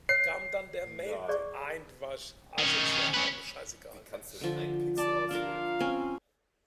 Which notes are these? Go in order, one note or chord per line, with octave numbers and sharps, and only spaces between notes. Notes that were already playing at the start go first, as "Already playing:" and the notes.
C#5 C7
G#4 D5 C#6
D#3 C#4
C#4 B4
D3 F3
D5 A5
D4 F4 A#4 F5
C4 C#4 G#5